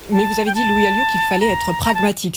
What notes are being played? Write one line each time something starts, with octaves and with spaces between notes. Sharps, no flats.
A5
G5
A5
A#5
A#5
A5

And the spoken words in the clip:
Mais vous avez dit, Louis Alliot, qu'il fallait être pragmatique.